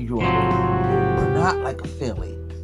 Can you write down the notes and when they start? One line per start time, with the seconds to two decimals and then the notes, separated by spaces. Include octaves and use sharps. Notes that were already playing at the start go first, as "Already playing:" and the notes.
0.21 G#2 C3 F3 F#3 C4 F#4
0.88 G4